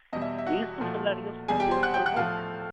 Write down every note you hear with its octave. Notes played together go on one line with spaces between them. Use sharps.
E2 B2 G3 D#5
E5
E5
F#4 F#5
A#2 F3 A3
E2 B2 G3 G#4 G#5
G4 G5
C5 C6
F#5 F#6
G5 G6
F#5 F#6
A2 F3 A3 F5 F6